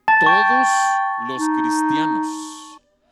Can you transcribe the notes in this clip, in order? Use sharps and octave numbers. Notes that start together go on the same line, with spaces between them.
A5 A6
G5 C#6
D#4